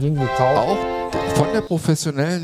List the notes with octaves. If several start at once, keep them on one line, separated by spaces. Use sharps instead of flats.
G4 C5 E5 G5
C4 F4 A4
C#4 F4 A4 C5 D#5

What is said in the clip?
Ding gekauft. Auch von der professionellen